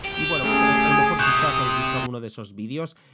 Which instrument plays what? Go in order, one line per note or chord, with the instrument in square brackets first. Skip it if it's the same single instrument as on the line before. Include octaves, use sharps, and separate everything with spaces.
[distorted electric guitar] G4
[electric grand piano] C#3 A3 [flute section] G#4
[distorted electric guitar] C3 [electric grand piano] C#6 F#6 G6 [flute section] D#6